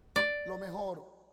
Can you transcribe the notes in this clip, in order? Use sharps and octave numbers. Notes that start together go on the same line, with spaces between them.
D5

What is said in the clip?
lo mejor